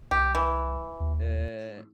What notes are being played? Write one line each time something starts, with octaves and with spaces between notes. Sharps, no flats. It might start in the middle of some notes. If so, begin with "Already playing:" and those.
C2 G4
E3
D#2